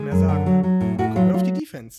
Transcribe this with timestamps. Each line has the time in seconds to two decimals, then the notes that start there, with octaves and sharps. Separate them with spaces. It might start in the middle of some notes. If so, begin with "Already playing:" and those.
Already playing: G#3
0.12 F#2
0.28 D3
0.46 F#3
0.63 F#3
0.81 A2
0.99 A2 F#4
1.16 F#3 F4
1.34 F#3 F4